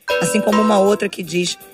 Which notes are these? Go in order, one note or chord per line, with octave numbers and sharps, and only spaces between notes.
B4 D5 B5 G6
F4 B4 B5 C6 E6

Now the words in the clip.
assim como uma outra que diz: